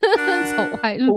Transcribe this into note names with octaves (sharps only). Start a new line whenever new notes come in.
D4 F#4 A#4 F#5 A5